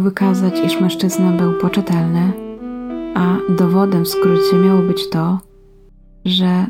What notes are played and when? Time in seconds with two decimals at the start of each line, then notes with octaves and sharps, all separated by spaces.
0.19 B3
0.50 E4
1.10 E4
1.39 G4
1.70 E4
2.00 B3
2.29 A3
2.60 B3
2.89 E4
3.19 G4
4.09 G4